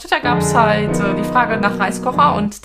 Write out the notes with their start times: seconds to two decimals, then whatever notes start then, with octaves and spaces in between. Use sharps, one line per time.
0.23 F2 D3 G#3 D4
0.87 F3 B3 D#4 A#4
1.49 B2 F#3 A#3
2.12 F2 D3 G#3 D4 G#4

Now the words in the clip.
Twitter gab es halt äh, die Frage nach Reiskocher und